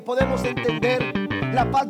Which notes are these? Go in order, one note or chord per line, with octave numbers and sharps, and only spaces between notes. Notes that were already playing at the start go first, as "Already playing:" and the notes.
B1
C3
A#2
D#3
C#3
C3
G3
G2
C3
A#1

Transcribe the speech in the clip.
podemos entender. La paz